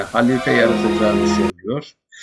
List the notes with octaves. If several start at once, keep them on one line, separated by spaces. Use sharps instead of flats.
C5 E5 F#5 D6
E2 G#3 F4 A#5 D#6